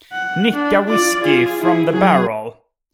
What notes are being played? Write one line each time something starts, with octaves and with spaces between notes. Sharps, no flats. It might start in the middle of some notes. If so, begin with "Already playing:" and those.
F#5
D4
F4 D5
F4 G#4
E4 G#4
F#3 G#4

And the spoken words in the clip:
Nicka Whiskey from the Barrel.